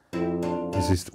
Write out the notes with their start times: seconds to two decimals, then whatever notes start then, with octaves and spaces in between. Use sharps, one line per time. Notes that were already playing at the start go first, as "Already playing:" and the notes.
0.13 F2 C4 E4
0.43 D4 F4
0.58 F2
0.73 D4 F4